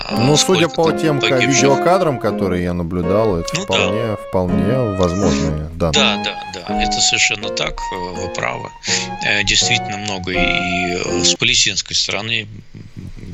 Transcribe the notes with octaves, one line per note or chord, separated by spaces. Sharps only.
G#3 C4 C#4 G#4 C5
G#3 C#4 F4 G#4 C5
G#3 D#4 G#4 C5
G#3 D#4 G#4 C5
A#3 D#4 G#4 C5 C#5
C#5
A#3 D#4 G#4 C5 C#5
C#3 G#3 C#4 D#5
C#3 G#3 C#4
G#3 D#4 A#4 G#5
G#3 D#4 A#4 F#5
A#3 F4 C5
A#5
A#3 F4 C5 G#5
A#5
A#2 F#3 A#3 G#5
A#2 F#3 A#3 F#5
F3 C4 F4 F5
F3 C4 F4